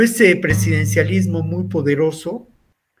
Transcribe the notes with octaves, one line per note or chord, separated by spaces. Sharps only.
G#2 F#3